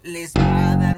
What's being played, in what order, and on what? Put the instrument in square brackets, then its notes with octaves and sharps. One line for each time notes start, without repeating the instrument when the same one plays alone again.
[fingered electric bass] F#1